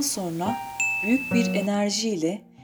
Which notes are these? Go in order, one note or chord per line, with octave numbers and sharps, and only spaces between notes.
G5 A#5
E7
F#3 A#3